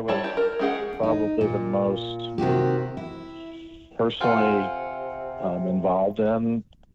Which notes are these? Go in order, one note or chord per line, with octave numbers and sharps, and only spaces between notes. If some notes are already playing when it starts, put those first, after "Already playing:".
G3 E4 C#5 A5
G4
A#4
G#3 C#4 G4 G#4 F#5
D#4
A#2
C3 D#3 F#4 G4
E4
C3 C4 F4 A4 F#5 G#5 F6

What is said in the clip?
was probably the most personally um, involved in,